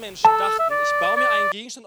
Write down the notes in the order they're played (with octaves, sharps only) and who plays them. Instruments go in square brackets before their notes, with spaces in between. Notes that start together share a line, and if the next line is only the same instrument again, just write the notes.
[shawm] A4 [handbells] A5
[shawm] E5
D5
D5